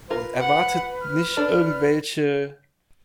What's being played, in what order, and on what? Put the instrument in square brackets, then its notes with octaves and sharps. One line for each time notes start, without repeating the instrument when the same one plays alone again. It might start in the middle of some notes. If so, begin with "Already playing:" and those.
[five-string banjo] F4 A#4 [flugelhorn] B4
[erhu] F#5
F6
[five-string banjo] D4 A4 D5 [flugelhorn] B4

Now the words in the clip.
erwartet nicht irgendwelche